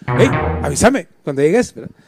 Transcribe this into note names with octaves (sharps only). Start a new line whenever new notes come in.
B2
C3
F#2
D#3
E2